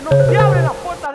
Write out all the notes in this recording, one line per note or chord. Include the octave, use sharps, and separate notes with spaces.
C#3 C#5
C5
C3 A#4
C#3 C5
C3